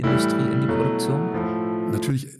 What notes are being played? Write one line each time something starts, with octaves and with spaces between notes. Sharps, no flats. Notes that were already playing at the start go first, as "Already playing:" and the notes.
A2 E3 G3 E4
B2 F#3 A3
A2 F3 A3